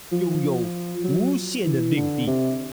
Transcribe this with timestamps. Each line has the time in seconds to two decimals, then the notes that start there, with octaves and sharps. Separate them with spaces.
0.12 F3
1.04 F#3
1.65 E3
1.96 D3
2.27 C3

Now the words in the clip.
拥有无限的领地，